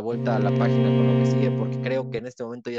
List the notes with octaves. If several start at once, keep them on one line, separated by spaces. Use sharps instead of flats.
C3 A#3